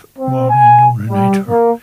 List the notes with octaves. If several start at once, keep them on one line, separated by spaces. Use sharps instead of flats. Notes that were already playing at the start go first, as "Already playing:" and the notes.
C4
G#5
G3
A#3